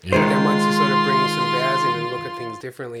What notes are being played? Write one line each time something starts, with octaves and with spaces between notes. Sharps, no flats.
D#3 G#3 F4 C5 C6